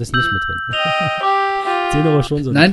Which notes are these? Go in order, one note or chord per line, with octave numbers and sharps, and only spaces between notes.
E6 G6 F#7
D#5 G5 F7 G7
G4 D6
F4 G4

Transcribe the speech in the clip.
ist nicht mit drin. 10 Euro schon so Nein.